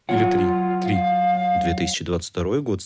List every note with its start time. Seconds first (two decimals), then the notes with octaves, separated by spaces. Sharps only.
0.09 F#3 F4 C#5 F#5
0.84 F5